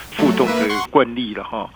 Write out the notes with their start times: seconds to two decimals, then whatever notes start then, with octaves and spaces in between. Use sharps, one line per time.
0.18 F#3 A3
0.47 A#3 B4 E5
0.70 F#5 C6 C#6